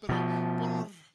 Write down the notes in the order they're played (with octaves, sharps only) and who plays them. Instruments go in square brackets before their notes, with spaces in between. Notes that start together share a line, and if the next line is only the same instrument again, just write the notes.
[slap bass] B2 F3